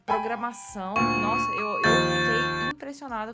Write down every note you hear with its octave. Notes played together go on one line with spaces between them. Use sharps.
G5 G#5 B5
D2 A#2 C#6
D6
D#2 D#3 F3 G6 A6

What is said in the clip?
programação. Nossa, eu, eu fiquei impressionada